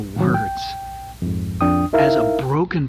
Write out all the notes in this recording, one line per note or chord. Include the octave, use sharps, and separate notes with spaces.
A2 D#3 F#3
G5
F2 G#2
F2 D4 G5 D#6
D#4 E4 A#4 E5 F5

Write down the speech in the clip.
words as a broken